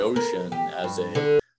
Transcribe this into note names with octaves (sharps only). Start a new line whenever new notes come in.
A#4
G4
G2
D3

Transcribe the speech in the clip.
ocean as a